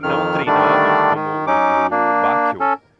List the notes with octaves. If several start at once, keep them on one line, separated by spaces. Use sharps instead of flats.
F2 D#3 F6
D3 D#3 G3 A3 D4 D5
D#3
F#3 C#4 D#4 D6
A#3 D4
C#4 A4